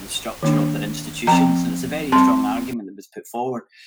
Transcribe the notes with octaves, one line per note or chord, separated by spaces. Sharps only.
D#3 A#3 D4
F3 C4 G5 A#5
G3 C4 A5 C6